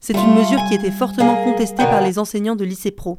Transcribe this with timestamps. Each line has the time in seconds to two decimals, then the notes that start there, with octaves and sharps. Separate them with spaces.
0.14 G3 A3 F4
0.57 G#5
1.20 A#3 G#4
1.79 B2 D3 A#3 A#4 G5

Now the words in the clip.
C'est une mesure qui était fortement contestée par les enseignants de lycée pro.